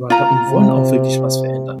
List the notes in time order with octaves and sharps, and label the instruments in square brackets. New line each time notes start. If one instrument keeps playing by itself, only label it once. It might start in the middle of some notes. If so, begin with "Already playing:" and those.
[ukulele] F4 A#5
[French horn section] C3